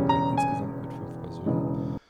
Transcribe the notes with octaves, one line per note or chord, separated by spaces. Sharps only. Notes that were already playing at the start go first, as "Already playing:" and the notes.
Already playing: E1 E2 C#3 G3 C#4
A#5
G#5
E1 E2 C#3 E3 G#3